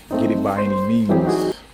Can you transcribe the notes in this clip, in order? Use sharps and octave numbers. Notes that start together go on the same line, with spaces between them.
A3 C4 D#4
C5 C6
E3 F#3 G3 C4 G4 G#4
D#4 F#4 G#4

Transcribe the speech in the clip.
Get It By Any Means.